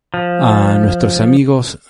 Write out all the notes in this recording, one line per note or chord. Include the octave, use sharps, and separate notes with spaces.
F3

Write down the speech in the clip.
a nuestros amigos